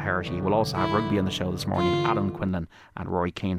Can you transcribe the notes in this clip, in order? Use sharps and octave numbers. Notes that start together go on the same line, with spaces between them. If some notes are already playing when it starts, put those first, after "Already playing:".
Already playing: G1 E3
G3
B1
D4
B2
A3 E4
B1
D4
G1
G1
G2
E3 F4
G1
G1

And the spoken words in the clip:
Herity. We'll also have rugby on the show this morning, Alan Quinlan and Rory Keane.